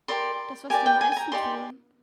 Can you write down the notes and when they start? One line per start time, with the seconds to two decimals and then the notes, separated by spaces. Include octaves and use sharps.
0.08 G4 A#4 D5 C6
0.70 G4 A#4 D5 G#5
0.86 G5
1.01 G#5
1.12 G#5
1.17 A#5
1.32 D#4 G4 A#4 D5 C6